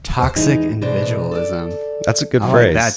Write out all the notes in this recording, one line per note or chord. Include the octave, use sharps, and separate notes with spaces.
C5
E2 E3 G#3 D#4
B2 E3 G#3 D4 C5
A4 D5
D#3 F#3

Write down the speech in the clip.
Toxic individualism. that's a good I phrase. like that.